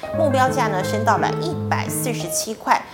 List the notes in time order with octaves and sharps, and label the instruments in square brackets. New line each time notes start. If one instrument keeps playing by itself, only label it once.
[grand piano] D#5
[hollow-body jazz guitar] G#2 [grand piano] C#5
[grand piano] C5
[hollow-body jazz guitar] D#3 A3 [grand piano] A4
[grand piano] A4
[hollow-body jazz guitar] G#2 [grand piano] C5
[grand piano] G#4
[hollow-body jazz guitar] D#3 A3
[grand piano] A4
[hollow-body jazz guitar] G#2
D#3 A3
[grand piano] D#5